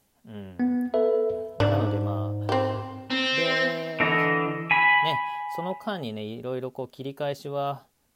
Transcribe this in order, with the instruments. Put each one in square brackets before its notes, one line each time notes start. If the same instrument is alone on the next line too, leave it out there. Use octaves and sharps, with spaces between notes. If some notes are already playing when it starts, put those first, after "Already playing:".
[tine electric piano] B3
A4 B4 E5
[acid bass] G#2 [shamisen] D4
[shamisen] C4 G4
[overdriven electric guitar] C4
[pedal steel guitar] D3 E3 D4 D#5
G#5 B5